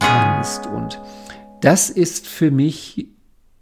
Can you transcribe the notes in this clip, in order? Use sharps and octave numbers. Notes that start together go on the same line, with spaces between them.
G#3 B3 C#4 G#4